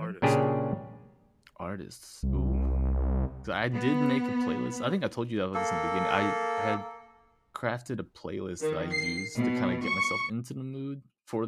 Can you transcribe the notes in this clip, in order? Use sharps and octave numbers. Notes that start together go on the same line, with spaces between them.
A#2 C#3 D4 G4 G#4
C2
B3
A#3 A4
D#3
C7
B2
C#6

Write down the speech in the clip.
Artist. Artists. Ooh. hmm 'Cause I did make a playlist. I think I told you that this in the beginning. I had crafted a playlist that I used to kind of get myself into the mood for